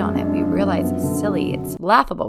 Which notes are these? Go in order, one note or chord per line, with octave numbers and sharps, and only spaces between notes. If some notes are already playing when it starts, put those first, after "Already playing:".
Already playing: F#2 F3 G#3
D4
F3
F#2
B3
D3
F#3
D3